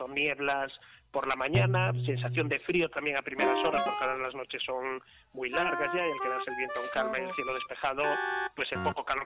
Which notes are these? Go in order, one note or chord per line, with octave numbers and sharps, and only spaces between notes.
B2
D#4 F4 G4
C#5 F5
G#4
F4
C6
G4
G#5
D5
A3
F#3
D6
F#4 G4 G#5 A5
F#2 F5